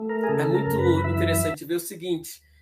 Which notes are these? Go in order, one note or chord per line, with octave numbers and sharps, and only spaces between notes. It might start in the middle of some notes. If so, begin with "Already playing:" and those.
Already playing: A3
A#4
G#4
C#3 A4
A#4
F#2
B4
E3 E5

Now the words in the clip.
É muito interessante ver o seguinte,